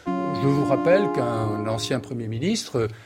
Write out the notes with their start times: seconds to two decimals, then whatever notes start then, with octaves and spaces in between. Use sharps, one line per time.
0.07 F#3 C#4 F4
0.57 D4
0.93 G#4